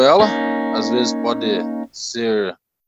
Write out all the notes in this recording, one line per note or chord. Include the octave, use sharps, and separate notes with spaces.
A#3 C#4 D#4